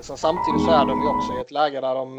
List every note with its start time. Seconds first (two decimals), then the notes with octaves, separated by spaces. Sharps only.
0.23 A#5
0.36 B5
0.50 E2 D#3 G#3 C#6
0.64 B5
0.78 A#5
0.92 B5
1.05 B5